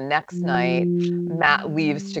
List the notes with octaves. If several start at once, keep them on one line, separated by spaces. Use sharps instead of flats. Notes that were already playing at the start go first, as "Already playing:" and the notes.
F3
G3
G3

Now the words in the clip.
next night, Matt leaves to